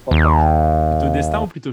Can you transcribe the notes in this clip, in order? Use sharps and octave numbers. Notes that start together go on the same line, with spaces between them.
D#2